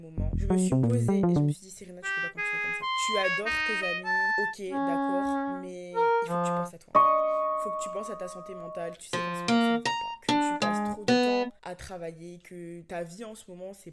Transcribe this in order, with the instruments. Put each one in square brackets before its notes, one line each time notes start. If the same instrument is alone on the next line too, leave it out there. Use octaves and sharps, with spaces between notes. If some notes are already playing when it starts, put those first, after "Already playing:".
[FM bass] F#1
E1
F#3
C3
A#2
G3
F3
D3
[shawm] G4
G#4
C6
C#5
D#4
D#5
A5
[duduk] C#4
A#4
F3
[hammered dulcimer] D#5 C#6
[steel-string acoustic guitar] F3
A#3
A#5
D4
G#3
B3